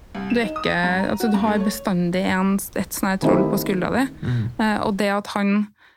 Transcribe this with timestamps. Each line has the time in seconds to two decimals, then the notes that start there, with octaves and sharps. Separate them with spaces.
0.15 C2
0.30 E7
0.43 D#4
0.56 D#6
0.68 D#7
0.83 G2
0.99 A#5
1.20 F#4
1.34 G2
1.47 A3
1.60 C#5
3.22 D#3 A3 C4 D#4 E4 G4